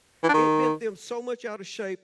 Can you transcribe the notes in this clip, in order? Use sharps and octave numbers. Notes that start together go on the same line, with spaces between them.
E3
D4
D#3